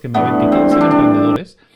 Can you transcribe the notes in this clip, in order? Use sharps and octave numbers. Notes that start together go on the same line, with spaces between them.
G2 E3 A3 B3
C4
C4
D4
D4